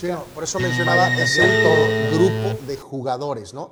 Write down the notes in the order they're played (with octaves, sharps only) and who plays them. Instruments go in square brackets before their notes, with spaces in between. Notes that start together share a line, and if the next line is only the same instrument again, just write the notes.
[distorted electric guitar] B2 [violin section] A#6
[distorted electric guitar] A2 [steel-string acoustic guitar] G#4 A4 E5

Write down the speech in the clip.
Sí, no, por eso mencionaba ese último todo, ¿no? grupo de jugadores, ¿no?